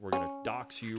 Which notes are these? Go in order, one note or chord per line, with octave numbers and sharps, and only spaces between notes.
C#4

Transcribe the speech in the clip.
We're going to dox you.